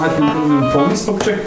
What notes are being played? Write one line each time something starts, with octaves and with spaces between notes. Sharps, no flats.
C#5
A3
B3
C4
D#5
C#4